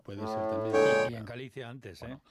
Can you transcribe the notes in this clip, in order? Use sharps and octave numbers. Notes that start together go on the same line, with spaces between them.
A2
A#2 D3 G#3 C#5 G5